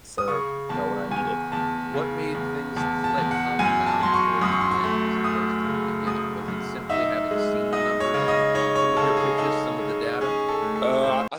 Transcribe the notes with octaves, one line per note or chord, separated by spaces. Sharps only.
D#6
C#3 C#6
E2 A5
E2 G#5
E2 A5
C#3
E2
E2 A5
A5
E2
F#5
F#2 G#5
A5
F#3 C6
C#6
F#2 D#6
C#6
C6
C#6
A3
A3 D#6
C#3
F#2 D#6
F#2
D#4 E5
G#3
D#4 D#5
C#5
C#3
D#5
D#4 C#5
C#5
C#3 A4
G#4
D#4 A4
C#3
C#4 G#4
A4
A2
A4
A2 C5